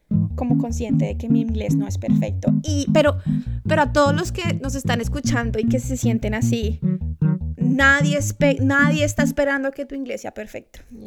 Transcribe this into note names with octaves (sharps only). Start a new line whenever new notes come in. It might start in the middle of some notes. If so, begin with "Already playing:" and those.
G#2 E3 G#3
D#2
D#3 A#3 C#4
D#2
D#3 A#3 C#4
D#2
D#3 A#3 C#4
D#2
D#3 A#3 C#4
F#2
D#3 G#3 B3
F#2
D#3 G#3 B3
F#2
D#3 G#3 B3
F#2
D#3 G#3 B3
A#1
G#2 E3
A#1
G#2 E3
A#1
G#2 E3
A#1
G#2 E3
B1
A#2 A#3
B1
A#2 A#3
B1
A#2 A#3
B1
A#2 A#3
D#2
D#3 F#3
D#2
D#3 F#3
D#2
D#3 F#3
D#2
D#3 F#3
G#2
E3 A#3 C#4
G#2
E3 A#3 C#4
G#2
E3 A#3 C#4